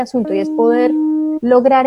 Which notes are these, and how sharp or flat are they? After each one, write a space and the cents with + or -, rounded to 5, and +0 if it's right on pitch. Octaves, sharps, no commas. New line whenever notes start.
D#4 -10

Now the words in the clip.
asunto y es poder lograr